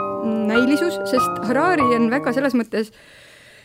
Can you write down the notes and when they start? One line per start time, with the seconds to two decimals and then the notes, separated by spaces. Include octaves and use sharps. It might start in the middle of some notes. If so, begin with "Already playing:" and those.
Already playing: G3 C6 D#6
0.55 F6
1.17 F3 D#6
1.49 D#3
1.80 D#3 C#6
2.12 D#3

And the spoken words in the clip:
näilisus, sest Harari on väga selles mõttes äh,